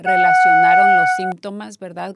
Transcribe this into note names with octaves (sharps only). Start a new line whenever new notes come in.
F#5